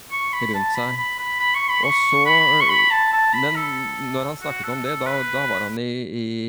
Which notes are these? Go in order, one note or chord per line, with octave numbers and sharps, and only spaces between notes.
C#6
B5
A5
B5
B5
B5
B5
C#6
B5
C#6
B5
C#6
B5
A5
A5
B5
A4
F#4
A4
A4
B4